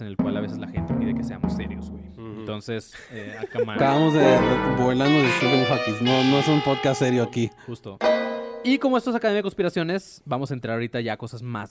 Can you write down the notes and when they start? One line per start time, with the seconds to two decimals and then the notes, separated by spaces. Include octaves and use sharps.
0.19 F3 G#3 B3 C4
0.76 D1 E2 E3
0.88 D2 C3 A#3 C4
1.43 D#2 F#3 G#3
3.75 A3 B3 E4
3.90 A#5
4.20 F#3 D#4 G4 A4 C5
4.36 A1 D#3 G3 A4 B4
5.05 F#4
5.24 F3 F4 B4
5.41 B3 F4 D5
5.73 D#5
6.06 G#4 G5
8.01 A#3 C4 B4 D#5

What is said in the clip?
en el cual a veces la gente pide que seamos serios, güey. Entonces, eh, acá Acabamos de, de burlarnos de Stephen Hawking. No, no es un podcast serio aquí. Justo. Y como esto es Academia de Conspiraciones, vamos a entrar ahorita ya a cosas más